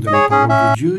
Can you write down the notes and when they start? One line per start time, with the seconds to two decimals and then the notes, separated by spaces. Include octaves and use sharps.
0.07 D#5
0.13 G#4 C#5
0.30 C#4 G#4
0.49 C#4 E5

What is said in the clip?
de la parole de Dieu.